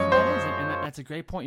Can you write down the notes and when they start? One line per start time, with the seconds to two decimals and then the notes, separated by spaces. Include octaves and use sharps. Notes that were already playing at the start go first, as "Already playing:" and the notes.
Already playing: F#2 F3 G#3 C#5 D#5
0.12 C5